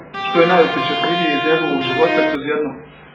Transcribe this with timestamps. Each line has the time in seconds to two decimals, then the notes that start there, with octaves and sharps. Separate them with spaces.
0.15 G4
0.35 F4
0.50 G4
0.56 F4
0.77 F4
1.81 F4
2.03 D#4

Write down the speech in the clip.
što je najupečatljivije iz njegovog života kroz jedno